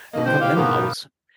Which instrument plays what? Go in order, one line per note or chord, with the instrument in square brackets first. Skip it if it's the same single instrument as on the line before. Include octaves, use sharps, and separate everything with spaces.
[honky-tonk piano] B2 D#3 A#3 [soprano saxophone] D#5
[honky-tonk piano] D3 E3 G3 [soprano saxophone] C5 [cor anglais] G5
[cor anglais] G4 [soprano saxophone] F5
[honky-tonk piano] G#2 B2 [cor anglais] B3 [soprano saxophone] A#4